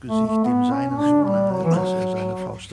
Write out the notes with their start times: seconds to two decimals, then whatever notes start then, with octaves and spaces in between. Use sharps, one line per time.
0.09 A3
0.27 A3
0.45 B3
0.72 C#4
0.91 C#4
0.99 D4
1.25 G3
1.52 F#3
1.65 E3
1.77 F#3